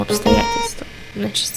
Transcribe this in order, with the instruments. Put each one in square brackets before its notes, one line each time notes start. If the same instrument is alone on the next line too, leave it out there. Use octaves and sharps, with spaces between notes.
[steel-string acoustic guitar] G#3
[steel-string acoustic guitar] A#3 [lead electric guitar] A#4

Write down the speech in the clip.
обстоятельствам. Значит,